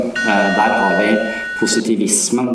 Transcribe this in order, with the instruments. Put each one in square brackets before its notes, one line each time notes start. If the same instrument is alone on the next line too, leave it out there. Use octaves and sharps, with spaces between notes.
[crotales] F#6 A#6 F7